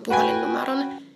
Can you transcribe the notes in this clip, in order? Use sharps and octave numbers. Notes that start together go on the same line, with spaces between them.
F#4 B4 G5 G#5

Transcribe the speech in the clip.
puhelinnumeron.